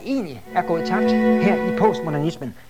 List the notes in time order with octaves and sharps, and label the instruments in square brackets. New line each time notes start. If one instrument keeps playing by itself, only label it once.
[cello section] A3 F#4 B4